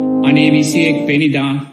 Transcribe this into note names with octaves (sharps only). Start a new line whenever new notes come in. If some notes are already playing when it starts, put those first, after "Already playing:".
Already playing: G#2 D#3 G#3 C4
A#2 F3 G#3 A#3 D4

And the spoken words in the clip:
අනේ විසියෙක් පෙනිදා